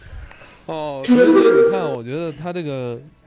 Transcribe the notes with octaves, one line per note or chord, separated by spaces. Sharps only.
B3
B4
E4
G4
A#4